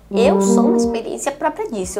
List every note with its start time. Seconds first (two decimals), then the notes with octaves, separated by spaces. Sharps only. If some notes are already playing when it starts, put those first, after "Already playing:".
0.12 G3
0.46 A#3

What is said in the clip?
Eu sou uma experiência própria disso.